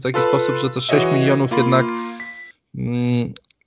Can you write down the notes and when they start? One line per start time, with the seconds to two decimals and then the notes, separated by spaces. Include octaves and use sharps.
0.14 F4 A4 B4 E6
0.89 E3 F#4 G#4 C#5 D#5 E5
1.51 A#3 F4 B5
2.20 B6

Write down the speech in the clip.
w taki sposób, że te 6 milionów jednak mm,